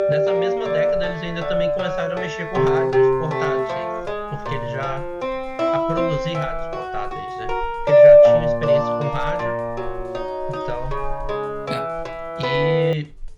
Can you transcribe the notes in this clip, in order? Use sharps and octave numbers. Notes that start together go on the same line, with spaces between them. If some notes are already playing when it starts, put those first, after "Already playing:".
Already playing: G3
A#3
D3
A3
D3
F#3
A3
C3
C3
A3
F3
G#3
A#2
F3
C4
E4
C4
E3
F#4
F#4
A#4
D4
A#2
D4
A#3
A#2
F#3
D#4
D#4
C#3
G#3
E3
E3
B3